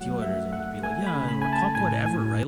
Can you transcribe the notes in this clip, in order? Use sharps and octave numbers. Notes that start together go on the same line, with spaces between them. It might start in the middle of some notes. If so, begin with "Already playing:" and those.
Already playing: F#3 A3 F#5
A3 E5
A3 F#5
A3 G#5
B5
C#3
B5
A3 G#5
A5
A2 G#5
A2 G#5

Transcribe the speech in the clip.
the Oilers? And you'd be like, yeah, or talk whatever, right?